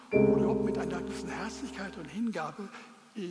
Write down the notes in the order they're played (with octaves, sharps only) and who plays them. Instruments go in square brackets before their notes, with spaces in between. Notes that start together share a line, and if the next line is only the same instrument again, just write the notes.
[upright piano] C#2 C3 G#3 A3 D7